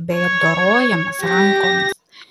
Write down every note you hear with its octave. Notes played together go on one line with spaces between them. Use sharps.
C#5
G4 A#6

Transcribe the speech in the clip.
bei apdorojamas rankomis.